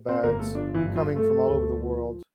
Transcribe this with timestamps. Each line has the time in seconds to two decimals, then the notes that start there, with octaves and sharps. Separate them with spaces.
0.08 C4 C5
0.23 G1 A#3 A#4
0.39 A3 A4
0.55 F3 D4
0.74 E3 E4
0.85 G2
0.96 F3 F4
1.16 A3 A4
1.47 D2
1.77 F3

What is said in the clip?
bags coming from all over the world.